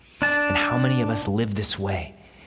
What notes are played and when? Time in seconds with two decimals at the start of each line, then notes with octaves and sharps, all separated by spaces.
0.22 D4 A5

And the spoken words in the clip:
And how many of us live this way?